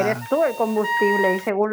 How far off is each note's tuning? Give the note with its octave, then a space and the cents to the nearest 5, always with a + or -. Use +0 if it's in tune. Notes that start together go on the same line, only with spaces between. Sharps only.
A#5 -30
A#5 +25